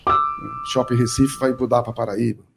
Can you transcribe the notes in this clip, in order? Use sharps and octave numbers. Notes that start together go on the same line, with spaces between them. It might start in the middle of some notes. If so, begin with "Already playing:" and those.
D6 E6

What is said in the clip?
O Shopping Recife vai mudar para Paraíba.